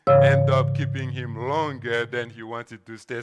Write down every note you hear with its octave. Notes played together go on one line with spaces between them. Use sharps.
G#2 C#3 E3 C#5 F5 E6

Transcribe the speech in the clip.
ended up keeping him longer than he wanted to stay.